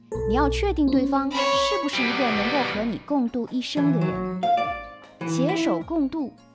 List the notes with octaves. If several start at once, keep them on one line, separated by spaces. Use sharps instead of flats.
B1 A4
C4 C#4
C#5 B5
B2 G3
E3
F#3
F5
D5
E3
E4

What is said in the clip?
你要确定对方是不是一个能够和你共度一生的人，携手共度，